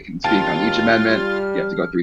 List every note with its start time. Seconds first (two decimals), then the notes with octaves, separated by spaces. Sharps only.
0.24 D#2 F4 F5 G5 A5 F6
1.08 G3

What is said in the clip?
can speak on each amendment. You have to go through